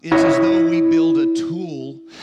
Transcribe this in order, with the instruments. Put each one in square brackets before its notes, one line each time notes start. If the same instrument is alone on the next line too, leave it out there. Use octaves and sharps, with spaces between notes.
[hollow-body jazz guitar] E4 C#5 D#5